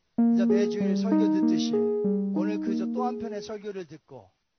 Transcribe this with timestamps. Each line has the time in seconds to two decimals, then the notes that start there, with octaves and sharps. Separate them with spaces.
0.18 A#3
0.50 G#4
0.80 G3
1.11 D#4
1.42 A#3
1.73 G#4
2.04 G3
2.36 D#4
2.66 A#3
2.97 G#4